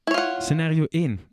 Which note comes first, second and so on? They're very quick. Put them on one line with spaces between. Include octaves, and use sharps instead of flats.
E4 C#5 F4 F#5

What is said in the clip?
scenario 1.